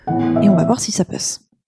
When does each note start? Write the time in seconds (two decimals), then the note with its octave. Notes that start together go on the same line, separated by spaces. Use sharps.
0.07 A2 E3 B3 F#5
0.36 E5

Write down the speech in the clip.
et on va voir si ça passe.